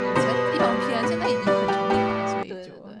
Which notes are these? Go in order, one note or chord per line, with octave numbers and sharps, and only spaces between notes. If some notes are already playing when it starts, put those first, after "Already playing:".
Already playing: B2 G3 B4
B2 C5
G3 D5
A2 B4
B4
G3 D5
G4
A2 G4